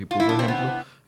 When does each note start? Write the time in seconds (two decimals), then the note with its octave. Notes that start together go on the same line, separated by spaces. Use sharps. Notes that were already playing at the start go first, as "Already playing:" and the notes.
0.11 F4
0.20 E4
0.29 D4
0.39 C4
0.48 B3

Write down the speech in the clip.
Y puso ejemplo,